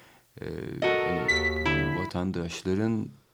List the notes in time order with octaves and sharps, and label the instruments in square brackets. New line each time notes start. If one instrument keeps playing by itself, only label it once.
[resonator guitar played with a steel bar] F#4 D#5 [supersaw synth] A4 A#4
[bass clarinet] D#2 [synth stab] B6
[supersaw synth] D3 [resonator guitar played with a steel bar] E4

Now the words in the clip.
e, hani vatandaşların